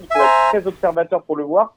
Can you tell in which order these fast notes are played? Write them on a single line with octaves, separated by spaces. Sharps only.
E5 G#5 C5 A#5